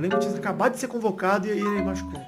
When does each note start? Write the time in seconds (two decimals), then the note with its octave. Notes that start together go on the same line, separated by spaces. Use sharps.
0.11 A#3 G4 G#4 C#5 F5 D6
1.62 C6 D#6
1.76 D#2 C#4 E5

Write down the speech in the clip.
Lembro que tinha acabado de ser convocado e aí ele machucou.